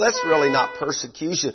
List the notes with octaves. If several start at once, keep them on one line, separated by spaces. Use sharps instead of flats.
B4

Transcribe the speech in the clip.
That's really not persecution.